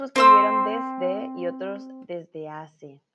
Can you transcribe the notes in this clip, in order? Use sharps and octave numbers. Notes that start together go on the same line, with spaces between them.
C4 C5 E6